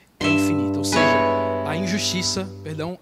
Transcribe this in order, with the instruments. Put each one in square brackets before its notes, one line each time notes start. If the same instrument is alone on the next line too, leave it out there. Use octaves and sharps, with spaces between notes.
[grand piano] G2 [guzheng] E5 C6
[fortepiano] G#3 B3 E4 [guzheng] B4 C#5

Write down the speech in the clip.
é infinita, ou seja, a injustiça, perdão,